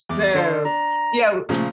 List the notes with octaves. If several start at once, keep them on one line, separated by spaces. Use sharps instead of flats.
E2 D6
D3 C5 D5
D4 A#5
A#2 C#3 F3 A3